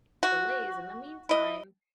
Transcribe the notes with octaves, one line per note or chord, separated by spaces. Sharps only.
F#4
E4 D#5